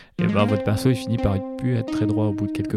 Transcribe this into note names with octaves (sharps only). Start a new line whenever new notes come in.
F3
G#3
A#3
C4
C4
D#4